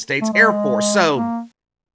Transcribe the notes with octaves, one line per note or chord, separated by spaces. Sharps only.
A3
G#3
A#3